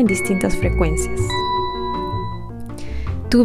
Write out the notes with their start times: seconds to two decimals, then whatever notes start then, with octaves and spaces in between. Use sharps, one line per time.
0.09 F#4 C#7
1.30 B5